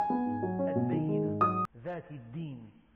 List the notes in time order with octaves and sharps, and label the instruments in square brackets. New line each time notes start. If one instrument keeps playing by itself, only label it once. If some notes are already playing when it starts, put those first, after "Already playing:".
Already playing: [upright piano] G#5
B3
G#2
F#3
C#4
B2
D#3
G#3
G#2
F#3 D#6